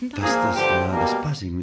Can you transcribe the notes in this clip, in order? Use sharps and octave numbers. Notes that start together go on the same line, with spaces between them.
A#2 F3 A#3 G#4
G2 D3 F3 G4
B2 G3 A#3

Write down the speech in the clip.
denn damit? Das, das, das Passing,